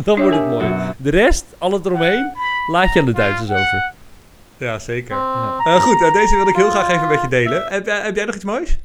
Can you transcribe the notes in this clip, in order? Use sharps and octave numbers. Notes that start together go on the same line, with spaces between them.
D4 D#4 G4 C#5 E5
A#4 G#5
F#2 B2 F#4
F#5
B5
A#5
F4
F#5
C4
A#5
F4
E5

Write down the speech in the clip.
dan wordt het mooi. De rest, al het eromheen, laat je aan de Duitsers over. Ja, zeker. Ja. Eh, goed, eh, deze wil ik heel graag even met je delen. Heb, jij- heb jij nog iets moois?